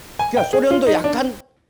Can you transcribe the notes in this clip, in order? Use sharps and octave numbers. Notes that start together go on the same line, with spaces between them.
G#5
G5
G#4
F4
D#4
D4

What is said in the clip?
그러니까 소련도 약간